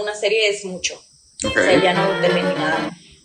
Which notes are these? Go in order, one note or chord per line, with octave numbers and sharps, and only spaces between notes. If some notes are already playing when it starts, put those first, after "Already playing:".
C5
A#2
A4
E3
A#4
F3
C#4
D3
G#2